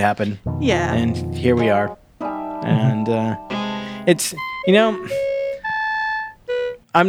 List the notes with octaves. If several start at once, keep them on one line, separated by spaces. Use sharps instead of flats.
F2 B2 D#3
F3 G#3 D5
F#3 G#3
G3 D#4 E5 G#5 A5
C3 G#3
C6
C#5
F#4
C#5
A5
B4